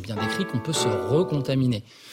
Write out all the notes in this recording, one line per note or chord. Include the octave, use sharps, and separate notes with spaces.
A3 E4 G4 C#5
B2 A3 D4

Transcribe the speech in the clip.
bien décrit, qu'on peut se recontaminer.